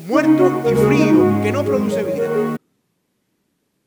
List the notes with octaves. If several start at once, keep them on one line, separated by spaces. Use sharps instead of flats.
C#3 A#3 C#4 D#4
F#4
D#2 C#3 G#3 F#4 A#4
G#4
D#4
G#2 G#3 C#4 F#4
F#2 D#3 G#3 G#4
C#5
D#3 A#3 F#4 A#4
G#4